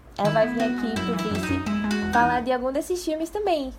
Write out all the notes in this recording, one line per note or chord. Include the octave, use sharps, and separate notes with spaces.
D#3 E4
B3
B3 F#4
G#3
F#2 E4
E3
E4
F#2 E4
D#4
F#2
G#3 E4
G#3
F#4
E2
D#4
E2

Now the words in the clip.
ela vai vir aqui pro Vice falar de algum desses filmes também.